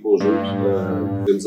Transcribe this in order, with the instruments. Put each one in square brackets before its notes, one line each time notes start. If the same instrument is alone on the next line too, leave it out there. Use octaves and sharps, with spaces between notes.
[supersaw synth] G2 [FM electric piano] A3
[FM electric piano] D4
A2
A2
A3
D4
A2